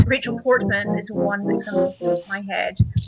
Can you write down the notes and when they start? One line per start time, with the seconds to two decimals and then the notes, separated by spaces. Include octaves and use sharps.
0.25 F2 C#3 F3 A#3
0.54 F2 C3 E3 G3
0.84 A#2 F3 G#3
1.13 F2 C#3 F3 C4
1.43 C#3 E3 G3 A#3 E4
1.72 F3 C4 G4 C#5
2.02 E3 A#3 F4 C5